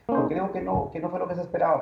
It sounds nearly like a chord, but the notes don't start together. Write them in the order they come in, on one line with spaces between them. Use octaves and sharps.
A#3 C#4 C5 D#4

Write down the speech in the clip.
¿Por qué digo que no, que no fue lo que se esperaba?